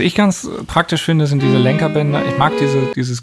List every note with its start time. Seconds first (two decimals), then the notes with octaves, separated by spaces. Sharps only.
1.39 G#3 F4 G4
1.68 D#4
2.05 F3 C#4
2.48 A#3 G#4 B4